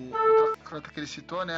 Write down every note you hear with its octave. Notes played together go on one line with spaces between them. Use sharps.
A4